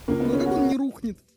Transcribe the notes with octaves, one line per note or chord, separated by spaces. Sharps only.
C#2 A#3
B3
C#3 C#4
F#4